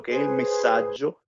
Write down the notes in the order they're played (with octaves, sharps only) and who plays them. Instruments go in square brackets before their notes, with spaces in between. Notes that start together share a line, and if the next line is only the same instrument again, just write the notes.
[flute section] G#4 B4 C5